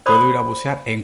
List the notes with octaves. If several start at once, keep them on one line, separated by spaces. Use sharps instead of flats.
A#4 C5 D5 B5 C6 D#6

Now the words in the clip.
Puedo ir a bucear en